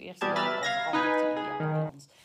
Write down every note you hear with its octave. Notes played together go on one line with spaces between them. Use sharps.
B2 G3 G4 G#4 A5 G#6
B4 E5 A#5 B5 F6 A6
F5 G#6 A#6
D#4 B4 G#5
G#4
D#3